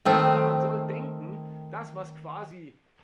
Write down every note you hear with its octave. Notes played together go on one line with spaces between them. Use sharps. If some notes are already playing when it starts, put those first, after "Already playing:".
D#3 A3 C4